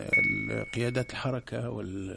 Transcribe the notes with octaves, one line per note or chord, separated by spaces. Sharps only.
C#7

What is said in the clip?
قيادات الحركة